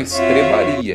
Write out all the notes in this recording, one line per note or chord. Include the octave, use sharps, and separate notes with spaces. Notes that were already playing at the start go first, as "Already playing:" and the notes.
C4 F4 F#4 C#5 E5 F5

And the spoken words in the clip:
estrebaria